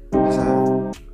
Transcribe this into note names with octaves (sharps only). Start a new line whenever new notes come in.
C3 G3 C4 D#4 G4
C3